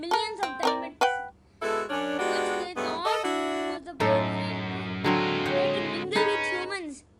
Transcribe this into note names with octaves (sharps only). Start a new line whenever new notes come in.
A4 A#4
C4
C4 A#4 D5
B4 F#5 G5
G#3 B3 E4 F#4 A4
F#2 C#4 D4
G#3 B3 D4 D#4 F#4 G4
G2 F#3 G#3 A3 B3
A4 D#5
D4 E4 F#4
F#2 A2 D#4 A4
D3 F#3 G#3 C4 F4
C#5 F#5 G5
C#4 D#4 G#4 B4